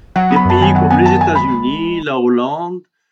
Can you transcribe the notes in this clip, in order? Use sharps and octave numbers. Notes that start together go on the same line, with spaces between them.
F#3 F#5
B3
B5
F#2 A5
D#3 G#5
F#3 F#5
B3 G#5
F#2 A5
D#3 G#5
G#3 B5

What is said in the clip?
des pays comme les États-Unis, la Hollande,